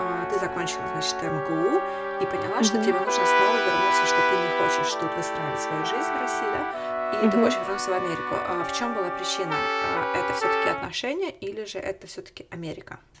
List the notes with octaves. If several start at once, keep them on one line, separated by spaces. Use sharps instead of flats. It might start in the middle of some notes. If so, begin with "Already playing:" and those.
Already playing: A3 C#4 F#4 C#5
C#5
G3 C#4 G4
B3 E4 G4 B4
A3 E4 G4 D5
F#5
B3 D4 F#4 E5
D5
C#4 G4
A4
B4
C#4 G4 A4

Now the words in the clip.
ты закончила, значит, МГУ и поняла, mm-hmm. что тебе нужно снова вернуться, что ты не хочешь тут выстраивать свою жизнь в России, да, и mm-hmm. ты хочешь вернуться в Америку. А в чем была причина? А, это все-таки отношения или же это все-таки Америка?